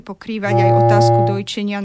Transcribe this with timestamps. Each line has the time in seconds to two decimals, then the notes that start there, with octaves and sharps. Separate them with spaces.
0.46 A#2